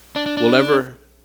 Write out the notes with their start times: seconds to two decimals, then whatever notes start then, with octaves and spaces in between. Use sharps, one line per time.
0.16 D4
0.26 D4
0.37 D4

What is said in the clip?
will ever